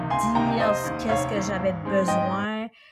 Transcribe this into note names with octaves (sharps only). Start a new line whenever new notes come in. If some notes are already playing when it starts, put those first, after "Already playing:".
Already playing: C#2 C3 D#3 A#3 D#4
C#2 G#5 C6
C3 D#3 A#3 D#4 G5 A#5
F1 C5 D#5
D#2 D#3
F1 C#5 F5
D#2 D#3
G#2
D#3 G#3 C4
G#2 D#5 G5